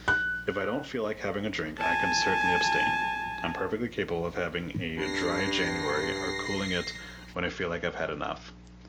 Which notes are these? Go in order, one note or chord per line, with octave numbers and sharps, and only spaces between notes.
F#6
G#5 A5
G2 A#6 C7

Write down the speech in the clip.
If I don't feel like having a drink, I can certainly abstain. I'm perfectly capable of having a dry January or cooling it when I feel like I've had enough.